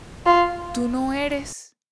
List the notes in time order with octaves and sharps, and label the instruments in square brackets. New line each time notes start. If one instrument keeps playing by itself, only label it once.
[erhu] F4